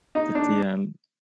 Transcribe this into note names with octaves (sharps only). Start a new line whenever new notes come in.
D#4
D4